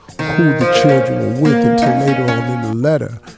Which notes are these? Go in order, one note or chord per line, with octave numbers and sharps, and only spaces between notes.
D#3
F3
A#3
C#4
A#3
D#4
C#4
C#4
C#4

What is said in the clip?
who the children were with until later on in the letter.